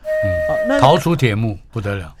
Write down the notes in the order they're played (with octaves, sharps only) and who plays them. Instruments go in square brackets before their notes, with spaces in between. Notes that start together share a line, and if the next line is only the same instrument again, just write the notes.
[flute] D#5